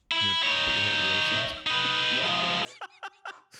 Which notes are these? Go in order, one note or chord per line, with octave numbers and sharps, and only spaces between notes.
E4
D#4 C#5
D#4 B4
F3 G#3